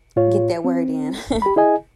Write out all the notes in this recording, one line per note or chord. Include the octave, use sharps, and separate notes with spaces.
A2 F4 C#5
C4
G4 B5
E4 G#4 D#5 G#5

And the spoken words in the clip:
get that word in.